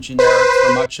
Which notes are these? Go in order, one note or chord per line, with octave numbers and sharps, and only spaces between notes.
B4 C5